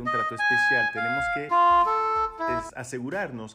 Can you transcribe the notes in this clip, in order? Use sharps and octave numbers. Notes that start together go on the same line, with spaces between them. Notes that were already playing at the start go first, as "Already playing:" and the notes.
D#5
G#5
F5
F4
A4
E4